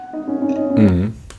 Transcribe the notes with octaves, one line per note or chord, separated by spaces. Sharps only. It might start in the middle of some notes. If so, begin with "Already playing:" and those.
Already playing: F#5
D#4 D#5
C#4 C#5
C#4 C#5
D#4 D#5
C#4 C#5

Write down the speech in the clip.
Mhm.